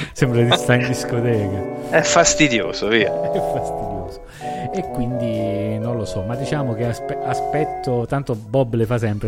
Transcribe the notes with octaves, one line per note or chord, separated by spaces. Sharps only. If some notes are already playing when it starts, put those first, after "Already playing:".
B2 D3 B4
B4
C#4
C#4
G4
D5
C#4
G4
C#3 E3 D5
F#5
B4
G4
B2 D3 F#5
B2
C#3
G4
B2
F#2 D5
G2
B4
G2
A2
F#2 C#5
F#2
C#5
G2
B2
A2 F#4
C#3
F#4
C#3
F#5
F#4